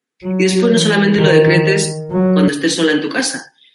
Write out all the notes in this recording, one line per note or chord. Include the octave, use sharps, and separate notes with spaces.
F#3
E3
D#3
F#3